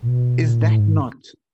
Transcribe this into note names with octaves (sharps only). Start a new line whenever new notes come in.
A#2
B2
A#2
A2
G#2